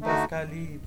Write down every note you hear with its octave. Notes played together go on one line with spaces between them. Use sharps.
D3 A3 D#4 F#4